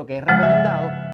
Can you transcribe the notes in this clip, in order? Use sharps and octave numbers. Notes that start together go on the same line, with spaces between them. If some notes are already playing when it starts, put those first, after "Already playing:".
C#3 F3 G#3 F#5
E5